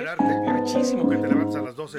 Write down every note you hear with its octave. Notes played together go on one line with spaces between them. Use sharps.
G#2 G#5
B3 A5
B3 C5
G#2
G#2